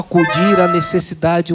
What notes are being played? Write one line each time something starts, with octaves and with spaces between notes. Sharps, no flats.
C5
A5
D#5
E5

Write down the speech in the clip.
acudir à necessidade